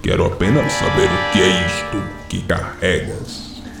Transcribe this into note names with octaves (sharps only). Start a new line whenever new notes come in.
A#3 G4 A4 D5 G#5 B5